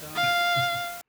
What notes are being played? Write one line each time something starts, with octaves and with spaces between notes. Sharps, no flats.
F5